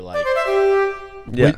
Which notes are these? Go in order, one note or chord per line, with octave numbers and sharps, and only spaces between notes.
D5
C5
E5
G4